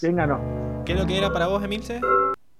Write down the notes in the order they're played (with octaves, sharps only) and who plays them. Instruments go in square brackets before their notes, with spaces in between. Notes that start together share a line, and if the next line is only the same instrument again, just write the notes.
[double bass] D2 B2
D2 E3
[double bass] C2 [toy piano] B4 C#6
[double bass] C#4 [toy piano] G4 B4 E6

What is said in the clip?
Venga, no. ¿qué es lo que era para vos, Emilce?